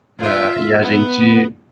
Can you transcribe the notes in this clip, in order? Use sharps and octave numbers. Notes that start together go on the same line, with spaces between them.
F4 E5
B3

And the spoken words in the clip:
Uh, e a gente